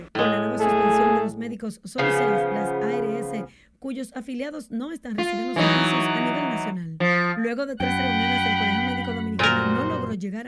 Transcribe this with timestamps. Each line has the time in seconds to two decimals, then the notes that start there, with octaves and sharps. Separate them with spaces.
0.15 A2 G#3
0.60 A3 G#4
1.98 C#3 F3 B3
5.18 F4
5.56 E3 F#3 D#4
7.00 F3
7.80 F#2 F#5 G5 B5
9.39 A#2 G3 F#4 A#4 C5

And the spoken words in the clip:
Con la nueva suspensión de los médicos, son seis las ARS cuyos afiliados no están recibiendo servicios a nivel nacional. Luego de tres reuniones, el Colegio Médico Dominicano no logró llegar